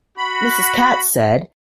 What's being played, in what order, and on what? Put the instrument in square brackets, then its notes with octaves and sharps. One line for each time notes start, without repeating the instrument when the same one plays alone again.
[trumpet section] F#4 [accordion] B5